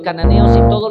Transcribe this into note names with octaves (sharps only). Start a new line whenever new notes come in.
C#2 A#2